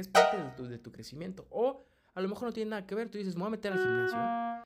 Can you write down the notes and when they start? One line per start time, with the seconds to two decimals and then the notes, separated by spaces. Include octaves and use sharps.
0.15 A#4 D#5 E5 F#5 G5
3.71 F#4
4.12 A#3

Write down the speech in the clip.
es parte de tu, de tu crecimiento. O a lo mejor no tiene nada que ver, tú dices, me voy a meter al gimnasio